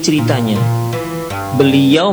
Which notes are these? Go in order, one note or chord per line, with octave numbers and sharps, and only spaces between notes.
A#2
A#2
E3
G2